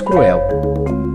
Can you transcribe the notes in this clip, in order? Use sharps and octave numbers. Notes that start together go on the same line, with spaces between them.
B5
C#5
F5
C#5